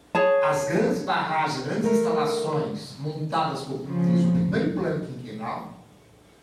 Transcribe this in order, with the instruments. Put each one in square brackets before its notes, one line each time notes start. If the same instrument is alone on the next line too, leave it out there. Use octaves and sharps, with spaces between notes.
[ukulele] G#4 C#5 A5
[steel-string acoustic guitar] A3 A#4
[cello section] C#3 F3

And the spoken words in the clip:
as grandes barragens, grandes instalações montadas por diz, o primeiro plano quinquenal